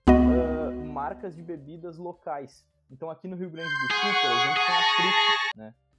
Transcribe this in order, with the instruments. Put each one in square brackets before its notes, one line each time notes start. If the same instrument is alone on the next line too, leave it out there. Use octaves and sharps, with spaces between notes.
[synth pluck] C#2 B3 F#4 D#5
[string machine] C6 G6
[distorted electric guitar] G#4 [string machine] F#5 C#6
[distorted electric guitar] G#4 [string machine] A5 C#6 A#6